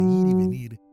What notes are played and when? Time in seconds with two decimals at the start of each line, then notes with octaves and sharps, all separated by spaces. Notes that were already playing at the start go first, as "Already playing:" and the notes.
Already playing: F#3